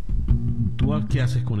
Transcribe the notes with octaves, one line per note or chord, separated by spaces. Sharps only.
A1
B1 A#2
A#2
A2 G#3
B1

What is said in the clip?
¿Tú qué haces con